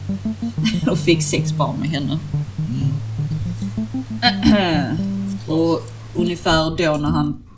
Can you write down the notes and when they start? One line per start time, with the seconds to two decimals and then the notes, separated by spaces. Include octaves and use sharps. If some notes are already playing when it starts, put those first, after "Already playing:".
Already playing: G2 D3
0.09 G3
0.25 A3
0.42 A#3
0.58 D#3
0.74 F3
0.82 D#3
0.89 G2 D3 F3
1.13 D#3
1.38 D#3
2.33 D3
2.58 D#3
2.81 A2 D3
3.18 D3
3.30 D#3
3.45 F3
3.62 G3
3.77 A3
3.94 C4
4.10 A3
4.26 G3
4.74 A2 F3
4.99 G3
6.19 A3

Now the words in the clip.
Och fick sex barn med henne. Och ungefär då när han